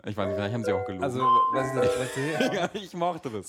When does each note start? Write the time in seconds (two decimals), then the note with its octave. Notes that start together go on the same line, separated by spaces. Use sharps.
0.20 G4 D#5
0.64 B4 F#5
1.20 A#4 G5 C6 C#6
1.53 C#4 D4 G#4 E5 F5 G5
1.76 G4 A#4 B4 D#5 G5
2.35 C#4 D#5 F#5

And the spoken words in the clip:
Ich weiß nicht, vielleicht haben sie auch gelogen. Also, was ich, das, was ich, tatsächlich ja, ich mochte das.